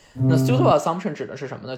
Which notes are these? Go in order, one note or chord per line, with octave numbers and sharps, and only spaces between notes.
C3